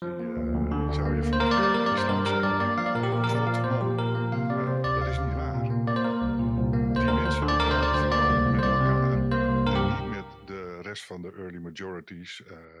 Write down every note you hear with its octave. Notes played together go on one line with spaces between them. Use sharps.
F3
A#3
D2
D2
D3
D2
A#3
A#3
C5
A#3 A#4
D5
G3
D5
A#3 A#4
D5
G2
C5
G2 A#4
G3 A#4
G2 D5
A#3 D5
F3 F5
D5
A#2 A#4
G4
A#2 A#4
A#4
A#2
D5
F3 F5
D5
A#2 C5
F3 G4
A#2 A#4
A#3
C3 F5
C3 D5
C3 C5
D2 D5
D2 F5
C3
C3
A#2
A#3
A#3 D5
C5
A#3 A#4
C2
A#2
C2
A#3
D2
C5
D2 A#4
D2 C5
D3
D5
D2 A#4
C5
D2
D5
D2 C5
A#3 D5
C2
C2
C5
C2 D5
C3
A#3
C2
A#3 C5
C2
G2 A#4
G4